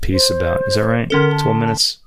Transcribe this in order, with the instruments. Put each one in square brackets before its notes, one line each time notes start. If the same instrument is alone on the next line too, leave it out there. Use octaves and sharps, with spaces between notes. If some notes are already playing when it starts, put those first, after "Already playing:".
[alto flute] C5
[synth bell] D3 C#4 A4 [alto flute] A#4
[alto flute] A5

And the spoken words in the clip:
piece about. Is that right? 12 minutes?